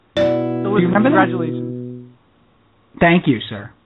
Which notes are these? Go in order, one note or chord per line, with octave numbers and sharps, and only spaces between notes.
B2 E4 D5 F#5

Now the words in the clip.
So Do you listen, remember that? congratulations. Thank you, sir.